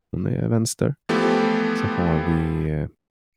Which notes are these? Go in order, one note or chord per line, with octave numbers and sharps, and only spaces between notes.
E3 F3 A3 B3 G4 A4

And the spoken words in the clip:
Hon är vänster. Så har vi eh,